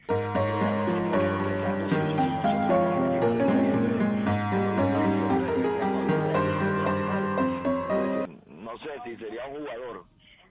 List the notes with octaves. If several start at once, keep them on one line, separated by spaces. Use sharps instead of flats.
G#2 A#4
G#2 C#5
G#3
F3
G2 C#5
G2
G3
D#3
F2 G5
G#3 F5
F3 C#5
C3
A#2 A#4
C#4
G#3 C4
C#4
A#2
G#3
G#2
G3
G#2 C#4
D#4
G3
F2 G4
A#4
F2
G#4
G3 G4
D#3
G2 C5
G3
G2 C5
G3
F2 C5
F2 C#5
G3 D#5